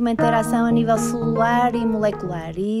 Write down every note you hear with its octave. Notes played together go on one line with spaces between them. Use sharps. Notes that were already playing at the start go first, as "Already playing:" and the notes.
D#3 D#4
A#3
D#3
A#3 G#4
D#3
C5
A#3
C4 A#4
D#3
G#4
D#3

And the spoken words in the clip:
uma interação a nível celular e molecular. E